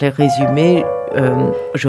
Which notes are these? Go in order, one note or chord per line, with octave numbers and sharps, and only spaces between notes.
F5
D5
B4
C#5
B4
A4
G#4
A4
B4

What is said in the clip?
le résumé, euh, je